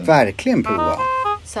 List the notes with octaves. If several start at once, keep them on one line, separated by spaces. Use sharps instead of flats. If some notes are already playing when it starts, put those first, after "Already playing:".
A3
D#4
C5
G#4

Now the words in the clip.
verkligen prova. Så